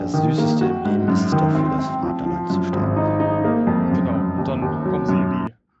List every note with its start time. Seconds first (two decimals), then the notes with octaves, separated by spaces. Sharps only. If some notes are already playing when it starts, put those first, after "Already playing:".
Already playing: A#1
0.14 D#3
0.38 A#3
0.61 F#4
0.85 G#2
1.08 F#2
1.32 D#3
1.55 C4
1.79 C4
2.03 F3
2.26 F3
2.50 F#2
2.73 G#1
2.96 D#4
3.20 D#4
3.45 A#3
3.67 F2
3.91 F#2
4.15 F#2
4.38 D#2
4.62 D#2
4.85 F#3
5.09 F#2